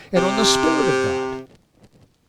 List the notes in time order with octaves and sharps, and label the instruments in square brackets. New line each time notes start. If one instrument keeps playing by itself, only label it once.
[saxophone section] C3 G4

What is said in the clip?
and on the Spirit of God.